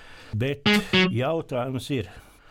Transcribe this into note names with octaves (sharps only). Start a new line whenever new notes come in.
G#3
F#3